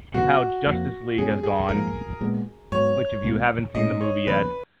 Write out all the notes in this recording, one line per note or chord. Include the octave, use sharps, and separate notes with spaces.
B2 F#3 B3 F#4
F2 F3 A#3
B2 G#3 C#4 G#4
G#4
G#2 F3 A#3 A#4
A#2 G#3 B3
G#2 F#3 B3 C#5
C#2 B2 A#3
A#2 G#3 C#4 D#5
C#5
D#2 C#3 F3 B3 B4